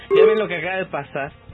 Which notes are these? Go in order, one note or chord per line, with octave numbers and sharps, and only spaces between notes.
G4
A4
G#4